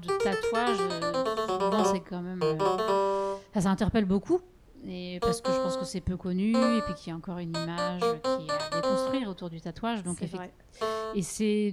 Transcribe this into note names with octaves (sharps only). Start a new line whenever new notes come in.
G4
A#4
A4
A#4
A4
G4
G4
D#4
D4
C4
A3
A3
F#3
G3
A3
F#3
G3
D#3
G3
F#3
A3
G3
A#3
C4
C4
D4
D#4
D4
A#3
C4
D4
D#4
D4
C4
A3